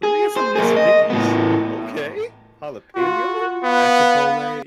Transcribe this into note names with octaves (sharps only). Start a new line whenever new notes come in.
G#4
C5
A#3 G#4
D#5
A2 B3
F4 F#4
B3 F5